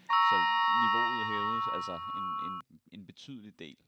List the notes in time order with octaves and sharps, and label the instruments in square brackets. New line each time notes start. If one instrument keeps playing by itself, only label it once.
[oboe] A#5 [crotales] C#6 E6